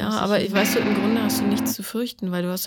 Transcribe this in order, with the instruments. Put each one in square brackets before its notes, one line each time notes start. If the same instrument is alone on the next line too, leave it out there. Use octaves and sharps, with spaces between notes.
[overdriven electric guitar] A2 C3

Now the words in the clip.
Ja, aber ich weißt du, im Grunde hast du nichts zu fürchten, weil du hast